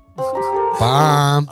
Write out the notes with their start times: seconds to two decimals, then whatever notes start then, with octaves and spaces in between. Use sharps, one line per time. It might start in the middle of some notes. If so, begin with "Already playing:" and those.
0.18 C4
0.35 G4 A#5
0.52 G4 A4 A#4
0.79 A#4
0.97 C#4